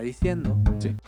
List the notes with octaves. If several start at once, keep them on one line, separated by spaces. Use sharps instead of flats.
A#2
G#2
G#2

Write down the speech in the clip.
diciendo, Sí.